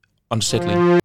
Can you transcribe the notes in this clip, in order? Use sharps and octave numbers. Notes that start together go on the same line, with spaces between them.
F3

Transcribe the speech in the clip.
unsettling